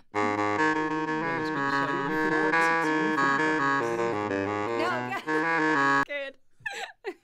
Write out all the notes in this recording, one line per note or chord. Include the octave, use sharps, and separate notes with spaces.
G#2
G#2
D#3
D#3
D#3
D#3
E3
D#3
C#3
C#3
C#3
D#3
D#3
E3
D#3
C#3
D#3
C#3
A#2
A#2
G#2
G2
G#2
A#2
B2
D#3
E3
D#3
C#3